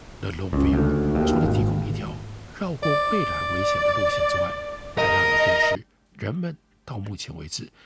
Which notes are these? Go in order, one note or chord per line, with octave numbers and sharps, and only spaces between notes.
C#2
D2
D#2
G#1
D5
A#4 D#5